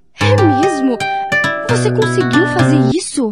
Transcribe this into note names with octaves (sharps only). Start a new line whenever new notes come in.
G#2
G4
D#5
G5
D5
E4
B2
E4
F#4
D4
C3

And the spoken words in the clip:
É mesmo? Você conseguiu fazer isso?